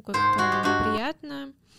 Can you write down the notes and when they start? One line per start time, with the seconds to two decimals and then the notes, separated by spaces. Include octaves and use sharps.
0.14 G#2 C5
0.38 G#3 F#4
0.52 G4
0.63 G2 F#4